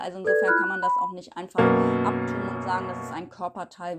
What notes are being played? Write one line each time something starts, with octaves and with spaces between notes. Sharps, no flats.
A4 B4 D5 G#6
E4 F4 B5 F6 F#6 G#6
F#6
B5
F#2 B2 A#3